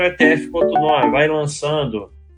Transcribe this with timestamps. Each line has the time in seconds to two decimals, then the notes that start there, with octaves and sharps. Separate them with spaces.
0.20 B3 D4 F#4
0.61 A3 F#4 A4 D5
0.75 F#5
0.89 F#5
1.03 D4 A4 A5